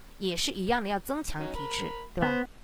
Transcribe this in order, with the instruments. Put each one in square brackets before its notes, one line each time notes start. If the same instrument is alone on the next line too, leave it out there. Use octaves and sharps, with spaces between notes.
[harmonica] F#3 C#4 D#4
A#4 B5
[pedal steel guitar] B3 [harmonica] C5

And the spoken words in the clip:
也是一样的，要增强体质，对吧？